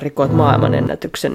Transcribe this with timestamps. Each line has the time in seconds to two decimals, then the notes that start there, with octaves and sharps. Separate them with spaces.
0.22 E2 A2 D3 D#3 B3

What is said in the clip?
rikoit maailmanennätyksen.